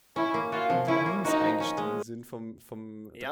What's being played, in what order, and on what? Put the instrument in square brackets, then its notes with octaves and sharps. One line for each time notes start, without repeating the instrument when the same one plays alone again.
[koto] C#4 [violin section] E4
[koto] A#3
[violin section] F4 [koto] F#4
[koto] F3
[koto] C#4 [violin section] E4
[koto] A#3
[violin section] D#4 [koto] F#4
[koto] F3
C#4
G#3